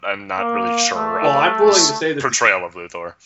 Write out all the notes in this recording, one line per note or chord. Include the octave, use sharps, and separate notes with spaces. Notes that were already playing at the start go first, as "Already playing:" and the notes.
A#3
A3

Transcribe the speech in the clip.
I'm not really sure. Well, I'm willing to say that portrayal the, of Luthor.